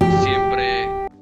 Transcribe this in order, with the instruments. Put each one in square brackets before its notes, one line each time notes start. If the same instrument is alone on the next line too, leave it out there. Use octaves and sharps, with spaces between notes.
[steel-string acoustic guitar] G4